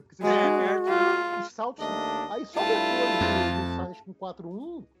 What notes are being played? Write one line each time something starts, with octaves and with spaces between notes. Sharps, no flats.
G#3 F#4
F4
D#2 A3 D4 D#5
G2 A3 E4 F4 A5
F2